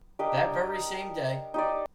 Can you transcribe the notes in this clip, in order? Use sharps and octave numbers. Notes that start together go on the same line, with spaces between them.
D4 G4 A#4 D#5
D#4 G4 D5